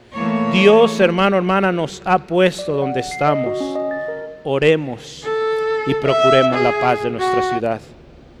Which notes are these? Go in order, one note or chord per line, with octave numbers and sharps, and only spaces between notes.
E3 A3 A#3 C#5
D5
F#5
C7
D#5
F#4
C#4
D#5
A6
A#4
A4
E5
G#4
F#4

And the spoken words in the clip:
Dios, hermano, hermana, nos ha puesto donde estamos. Oremos y procuremos la paz de nuestra ciudad.